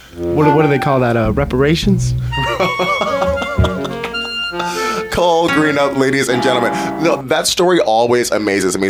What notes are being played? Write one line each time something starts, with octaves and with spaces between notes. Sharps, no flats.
F2
D4
G5
D2
B1
A#5
C#6
C#4
F5
F#2
C#3
A#3
F6
F3
A4
C#4
C#3 G3 E4 F5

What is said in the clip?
what what do they call that? Uh, reparations. Cole Greenup, ladies and gentlemen. No, that story always amazes me.